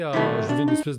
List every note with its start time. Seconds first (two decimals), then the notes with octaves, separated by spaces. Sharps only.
0.13 C3 D#3 F#3 A3 E4
0.49 D4
0.68 D#4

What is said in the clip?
je deviens une espèce